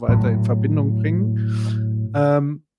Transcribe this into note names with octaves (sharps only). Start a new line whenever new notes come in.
A2 F#3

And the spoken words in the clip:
weiter in Verbindung bringen. Ähm,